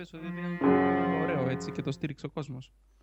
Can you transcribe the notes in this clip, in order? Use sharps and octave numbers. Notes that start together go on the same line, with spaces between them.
F3
F#2 C#3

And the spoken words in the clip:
είπες ότι ήταν και πολύ ωραίο έτσι και το στήριξε ο κόσμος.